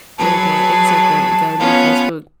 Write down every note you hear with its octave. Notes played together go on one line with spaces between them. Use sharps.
F#3 G#4 B4 A5
B3 C#4 F4